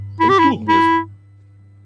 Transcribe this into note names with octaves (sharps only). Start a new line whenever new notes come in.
E4
G4
E4
E4